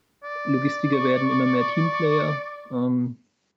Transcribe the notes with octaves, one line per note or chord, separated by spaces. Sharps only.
D5
C#6